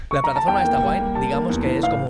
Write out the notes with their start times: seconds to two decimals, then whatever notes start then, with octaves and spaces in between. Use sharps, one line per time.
0.11 C#6
0.24 A#5
0.36 A5
0.48 E2 G5
0.64 A#3
0.82 G3
0.99 A#3
1.15 G3 A5
1.33 A#3
1.49 E2
1.66 E3
1.83 A2 F5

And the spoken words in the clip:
La plataforma esta Wine, digamos que es como